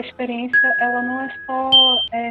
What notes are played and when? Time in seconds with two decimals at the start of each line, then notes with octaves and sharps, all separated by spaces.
0.53 G#6
1.72 G7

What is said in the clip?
experiência, ela não é só é,